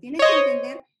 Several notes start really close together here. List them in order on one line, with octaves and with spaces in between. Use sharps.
C#5 D#5 C5